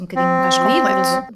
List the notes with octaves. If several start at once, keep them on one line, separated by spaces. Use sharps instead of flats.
C4